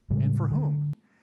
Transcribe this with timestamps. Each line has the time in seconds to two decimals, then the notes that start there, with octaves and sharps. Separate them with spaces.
0.10 A2 C#3 G3 G#3
0.51 D3